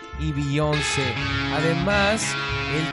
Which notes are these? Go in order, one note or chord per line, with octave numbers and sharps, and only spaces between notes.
G#4 A4
C#3
G#2 E5
C#3